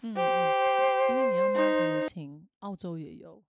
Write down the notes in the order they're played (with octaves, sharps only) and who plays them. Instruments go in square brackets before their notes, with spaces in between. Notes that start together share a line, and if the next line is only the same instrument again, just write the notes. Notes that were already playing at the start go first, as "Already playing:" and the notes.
[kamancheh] G4 [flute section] C5
[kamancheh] D#4